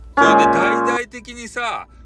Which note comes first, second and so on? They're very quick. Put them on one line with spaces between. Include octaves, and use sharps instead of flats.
C#4 A#2 G#3